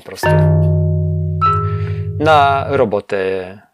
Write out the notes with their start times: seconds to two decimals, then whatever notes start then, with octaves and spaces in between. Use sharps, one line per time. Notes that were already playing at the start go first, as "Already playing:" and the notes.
0.23 F#2 D#3
1.42 G#2 E6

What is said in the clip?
prostu na robotę